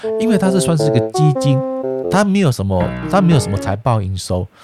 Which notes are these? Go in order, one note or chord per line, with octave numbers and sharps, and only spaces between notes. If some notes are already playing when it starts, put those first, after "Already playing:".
A3
C3
A2
F#4
C4
C3
F2
B1
D#3
D3
F#1
C#4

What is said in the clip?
因为它是算是一个基金，它没有什么，它没有什么财报营收。